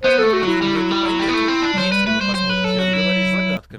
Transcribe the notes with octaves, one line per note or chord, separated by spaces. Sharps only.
B3 C5
A3 A4
F#4
F#3 E4
G3
F#3
G3
F#3
G3
B3
A3
C4
D4
G3
F#3 C5
G3 B4
A3 B4
G3 C5
F#3 C5
B4
A4
F#4
E4